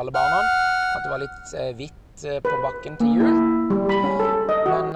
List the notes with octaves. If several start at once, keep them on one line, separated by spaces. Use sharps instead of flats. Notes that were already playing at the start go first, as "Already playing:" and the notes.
F#5 F6
B4
A#3
E4
G3
B5
C#4
A4
D#5
F#4